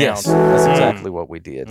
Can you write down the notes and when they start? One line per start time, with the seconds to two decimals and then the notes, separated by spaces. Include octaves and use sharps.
0.25 E3 G#3 C#4 F#4 A4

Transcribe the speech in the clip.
Yes, that's Mm. exactly what we did.